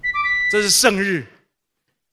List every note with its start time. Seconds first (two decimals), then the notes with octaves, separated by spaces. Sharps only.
0.04 B6
0.14 D6
0.24 B6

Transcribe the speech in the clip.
这是圣日。